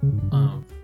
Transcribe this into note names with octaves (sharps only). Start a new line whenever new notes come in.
C#3
G#2
G2
C#3